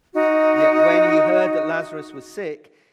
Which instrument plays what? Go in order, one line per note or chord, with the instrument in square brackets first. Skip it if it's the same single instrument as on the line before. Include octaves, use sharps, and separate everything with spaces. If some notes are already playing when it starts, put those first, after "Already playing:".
[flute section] D#4 F#4